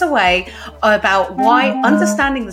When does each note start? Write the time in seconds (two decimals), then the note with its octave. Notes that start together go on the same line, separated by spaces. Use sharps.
1.38 C4
1.50 D4
1.62 G#3
1.74 C4
1.86 G#3